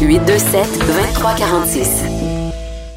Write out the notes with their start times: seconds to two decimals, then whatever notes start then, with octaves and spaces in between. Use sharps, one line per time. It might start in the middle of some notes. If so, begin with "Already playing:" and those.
Already playing: E3
0.13 A2
0.34 A1
0.55 A3
0.75 E3
0.97 E3
1.17 E3
1.38 E3
1.59 A3
1.81 A1
2.01 E3
2.22 E3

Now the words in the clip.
827 2346.